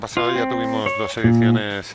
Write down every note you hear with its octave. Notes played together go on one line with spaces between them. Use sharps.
F4
C4
C#5
A#2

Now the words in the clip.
pasado ya tuvimos dos ediciones